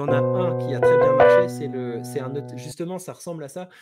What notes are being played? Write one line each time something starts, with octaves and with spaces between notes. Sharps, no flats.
B2 B3 C5
B4
C5
B4 D5